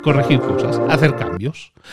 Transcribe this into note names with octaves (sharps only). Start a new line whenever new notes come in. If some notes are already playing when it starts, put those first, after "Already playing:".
Already playing: D4 F4
A#2
C3
C3
A#2 D4 F4
A#2
C3
F4 A4
A#2
D3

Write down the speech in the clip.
Corregir cosas, hacer cambios.